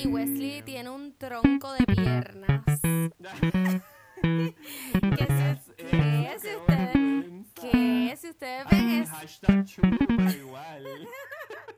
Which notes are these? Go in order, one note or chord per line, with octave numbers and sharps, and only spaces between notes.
C#4
C#4
B3
G3
F#3
B2
C#3
D3
E3
E3
F#3
E3
F#3
G3
C#3
B2
C#3
E3
D3
E3
F#3
C#4
B3
G3
A#3
G3
F#3
A#3
C#4
A#3
F#3